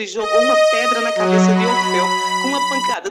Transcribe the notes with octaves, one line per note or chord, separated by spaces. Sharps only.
D#5
F#3
B5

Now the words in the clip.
e jogou uma pedra na cabeça de Orfeu com uma pancada